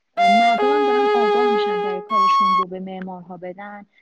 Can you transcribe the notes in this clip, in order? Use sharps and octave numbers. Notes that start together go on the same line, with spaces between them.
F5
G#4
C#6